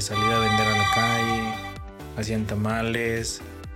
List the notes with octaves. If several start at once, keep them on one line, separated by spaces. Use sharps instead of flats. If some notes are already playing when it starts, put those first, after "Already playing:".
G5 D6 B6